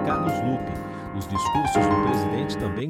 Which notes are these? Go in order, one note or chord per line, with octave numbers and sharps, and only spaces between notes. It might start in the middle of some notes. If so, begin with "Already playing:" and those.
Already playing: G2 D#3 G#3 C4 F4
D#6
F5
C6
A#5
G#5
G5
G2 D#3 G#3 D#4 F5
C6
G#5